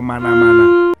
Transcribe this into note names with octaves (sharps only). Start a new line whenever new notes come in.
F4